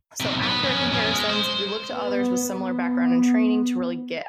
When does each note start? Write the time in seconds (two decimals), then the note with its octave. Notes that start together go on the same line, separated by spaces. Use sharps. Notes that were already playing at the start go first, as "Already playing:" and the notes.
0.20 B1 C3
0.43 B3 B4
0.64 F2 C#4
0.92 B2 C#4
1.13 G#3
1.30 C5
1.89 B3
2.45 B3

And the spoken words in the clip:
So, accurate comparisons, we look to others with similar background and training to really get